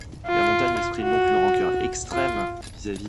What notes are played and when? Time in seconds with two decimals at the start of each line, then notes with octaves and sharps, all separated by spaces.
0.27 F4
1.01 F#4
2.13 F4